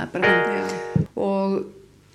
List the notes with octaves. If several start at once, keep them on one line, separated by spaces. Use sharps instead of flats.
F#4 G#4 A#4 D5 D#5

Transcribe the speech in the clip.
Já. og